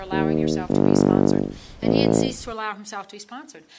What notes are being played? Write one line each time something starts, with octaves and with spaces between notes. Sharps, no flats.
D#2
G1
A1